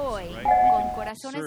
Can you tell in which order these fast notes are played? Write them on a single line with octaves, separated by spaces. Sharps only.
G#5 F#5 D#5